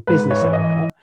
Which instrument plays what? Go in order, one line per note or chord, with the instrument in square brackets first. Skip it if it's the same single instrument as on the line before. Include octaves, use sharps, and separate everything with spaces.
[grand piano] G#2 B4
C#5
E3
D#5